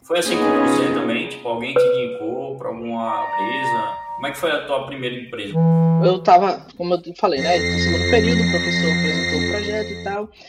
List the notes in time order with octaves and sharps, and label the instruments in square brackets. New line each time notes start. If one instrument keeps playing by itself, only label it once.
[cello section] A#3 B3 C#4 D#4 F4 G#4
[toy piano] B4
[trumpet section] D5 A#5
[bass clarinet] E3
[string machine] F2 A#6 C7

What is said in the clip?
Foi assim com você também? Tipo, alguém te indicou para alguma empresa? Como é que foi a tua primeira empresa? Eu tava, como eu falei, né, segundo período, o professor apresentou o projeto e tal,